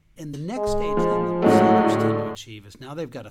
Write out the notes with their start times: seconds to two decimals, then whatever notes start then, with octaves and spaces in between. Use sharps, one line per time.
0.57 G#3
0.97 F3
1.42 A2 F#3 G#3 A3
1.81 D3